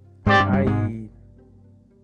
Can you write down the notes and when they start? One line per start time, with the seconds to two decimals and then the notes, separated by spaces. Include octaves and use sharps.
0.26 G#2 G#3 C4 G4 D5 G5
0.40 G2 G3
0.53 G2 G3
0.67 G#2 G#3